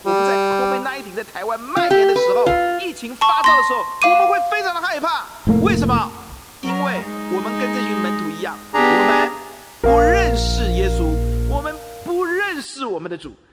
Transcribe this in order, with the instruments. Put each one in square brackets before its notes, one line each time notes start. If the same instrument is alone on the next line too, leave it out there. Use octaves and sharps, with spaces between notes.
[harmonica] G3
[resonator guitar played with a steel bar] F4
G4
B4
F4
[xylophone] A5 C#6
C6 A#6
F5 D6 D#7
[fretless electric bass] F1 A2 A3 A#3
[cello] F#3 A#4
G#3 D#4
[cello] B3 G4 [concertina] D4 G#4 A#5
[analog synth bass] A#1 [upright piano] A#4 F5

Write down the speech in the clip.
我们在 COVID-19 在台湾蔓延的时候，疫情发烧的时候，我们会非常的害怕。为什么？因为我们跟这群门徒一样，我们不认识耶稣，我们不认识我们的主。